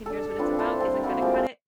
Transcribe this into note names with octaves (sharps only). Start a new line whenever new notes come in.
D4 A4
C4 D4 F4 B4
E4 C5 A5 C6
A3 A#3 C4
A#3 C4 E4 F#4
F3 G#3 G4